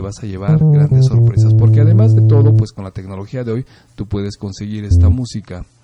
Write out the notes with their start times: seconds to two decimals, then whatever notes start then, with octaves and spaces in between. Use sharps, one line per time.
0.48 D#3
0.61 D#3
0.70 D3
0.91 C3
1.13 A#2
1.37 A2
4.91 F2